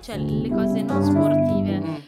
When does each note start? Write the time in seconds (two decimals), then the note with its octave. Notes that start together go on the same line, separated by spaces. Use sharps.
0.12 D2
0.31 E1
0.51 G3 E4
0.70 C#3
0.90 G2 C#4
1.03 D4
1.09 D3
1.15 E4
1.29 G1
1.49 G2
1.68 E3